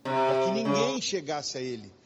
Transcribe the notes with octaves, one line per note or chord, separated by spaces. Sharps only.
C3
C#3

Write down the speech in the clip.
para que ninguém chegasse a ele,